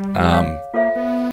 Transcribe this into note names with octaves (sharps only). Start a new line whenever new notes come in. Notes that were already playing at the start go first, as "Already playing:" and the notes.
Already playing: G3
G#4 C#5 F5
A#3 F4 A4 C5 E5
B3